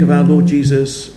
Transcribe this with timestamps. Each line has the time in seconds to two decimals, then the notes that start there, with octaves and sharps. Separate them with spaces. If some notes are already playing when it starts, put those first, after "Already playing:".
Already playing: F3
0.65 C#3